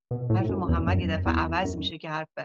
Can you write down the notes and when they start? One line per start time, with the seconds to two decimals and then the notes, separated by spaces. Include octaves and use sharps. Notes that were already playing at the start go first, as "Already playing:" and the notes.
0.11 B2
0.30 A2
0.49 F#2
0.68 E2
0.87 F#2
1.26 E2
1.65 F#2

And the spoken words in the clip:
حرف محمد یه دفعه عوض میشه که حرف